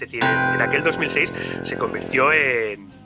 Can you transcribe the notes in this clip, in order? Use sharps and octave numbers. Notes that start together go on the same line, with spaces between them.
F1 C3 B4 G5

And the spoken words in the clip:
Es decir, en, aquel 2006 se convirtió en,